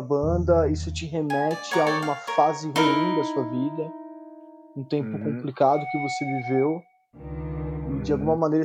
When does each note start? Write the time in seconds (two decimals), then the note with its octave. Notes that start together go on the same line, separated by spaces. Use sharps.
0.23 E2 A#2 D#3 F#3
1.30 G#5
1.51 D5
1.71 C#5 F#5 A#5 D6
1.86 A4 C#5 D5 G5
2.02 F5
2.27 A#4 C#5
2.76 D#4 E4 A#4
5.70 F#5
7.17 C#2 D#3 D4